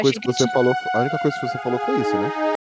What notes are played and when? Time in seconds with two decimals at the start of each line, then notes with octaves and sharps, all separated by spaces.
0.16 F#5
0.81 F5
1.42 G#4
1.95 D#4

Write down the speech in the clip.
coisa que que você tinha- falou, a única coisa que você falou foi isso, né?